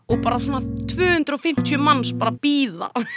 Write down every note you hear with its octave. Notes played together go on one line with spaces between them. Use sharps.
B1 G#2 A#3 C#4
A#2 F3 B3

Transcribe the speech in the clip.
og bara svona 250 manns bara býða